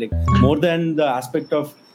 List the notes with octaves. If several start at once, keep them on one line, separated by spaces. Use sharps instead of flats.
E2
B2 G3 C#6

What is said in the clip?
Like more than the aspect of